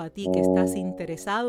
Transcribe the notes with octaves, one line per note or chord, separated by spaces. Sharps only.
F#2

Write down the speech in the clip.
a ti que estás interesado